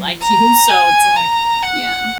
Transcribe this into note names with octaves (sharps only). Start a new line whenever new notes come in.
A#5
G#5
A#5
F#5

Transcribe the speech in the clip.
like you. So it's like, Yeah.